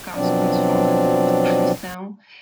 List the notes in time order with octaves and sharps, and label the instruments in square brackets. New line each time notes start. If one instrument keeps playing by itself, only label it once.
[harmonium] B2 F3 F#3 C4 D4 D5